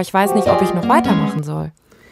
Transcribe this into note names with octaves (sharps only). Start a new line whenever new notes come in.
F3 F#4 G4
F4 G4 G#4 D5 D#5
A#3 B3
G#3 C#4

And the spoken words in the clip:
ich weiß nicht, ob ich noch weitermachen soll